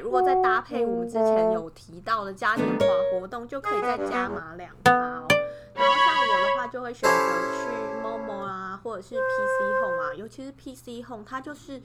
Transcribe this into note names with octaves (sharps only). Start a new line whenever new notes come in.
F#4
A#3
A3
D#3 F3 A3 B3 C4 D4
A#4 C#5
G#4
B3
G2
B3
E2
B3
D5
C#5 B5
C#4 E4 G4 A4 C5
C5